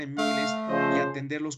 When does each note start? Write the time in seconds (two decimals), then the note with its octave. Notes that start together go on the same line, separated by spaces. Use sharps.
0.18 A3 F5
0.69 C#3 F3 C5 D#5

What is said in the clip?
en miles y atenderlos